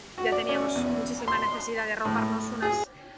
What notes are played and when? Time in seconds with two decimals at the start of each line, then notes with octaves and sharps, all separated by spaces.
0.18 F#4
0.32 D5
0.49 C#4
0.76 E2
1.28 C6
2.05 A2
2.62 G#4